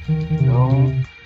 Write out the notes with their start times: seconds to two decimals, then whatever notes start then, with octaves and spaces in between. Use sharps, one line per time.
0.08 D#3
0.30 D#3
0.40 C3
0.51 B2
0.71 C3